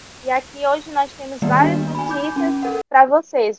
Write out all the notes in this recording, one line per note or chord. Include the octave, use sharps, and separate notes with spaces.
D#3 G3 A#3 B3 D5
D4 F#4
G#5 B5
D#4 D6 G6
C#4
A4 A#4 F#5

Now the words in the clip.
E aqui hoje nós temos várias notícias para vocês.